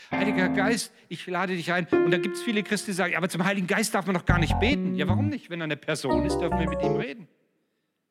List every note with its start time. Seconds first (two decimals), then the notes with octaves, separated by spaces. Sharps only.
0.13 E2 A3 C4 D5 F5 A5
1.93 F4
4.29 G1
4.49 E1
4.72 F#3
5.09 G#2
6.09 C#2 C3 D4 D#5 A#5
6.29 F4 G4 B4
6.51 C2 F#3 D5 F5 A5
6.67 C#5
6.83 D3 G#3 F4 G#4 A4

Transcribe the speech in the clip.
Heiliger Geist, ich lade dich ein. Und da gibt es viele Christen, die sagen, aber zum Heiligen Geist darf man doch gar nicht beten. Ja, warum nicht? Wenn er eine Person ist, dürfen wir mit ihm reden.